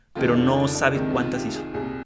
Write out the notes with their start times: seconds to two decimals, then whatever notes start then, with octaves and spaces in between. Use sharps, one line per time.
0.15 F1 F2 D#3 G#3 F4
0.35 D4
0.55 D4
0.75 D4
0.94 C2 C3 D#3 G#3
1.15 F4
1.34 G4
1.55 G#4
1.74 C2 A#2 G3 G#4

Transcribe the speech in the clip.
pero no sabe cuántas hizo.